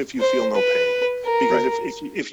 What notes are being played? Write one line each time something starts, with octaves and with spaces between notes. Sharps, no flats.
C5
B4
A#4